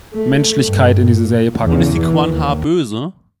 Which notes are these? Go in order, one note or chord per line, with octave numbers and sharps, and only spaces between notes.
A3
G2
A#2
E2
E3
D#2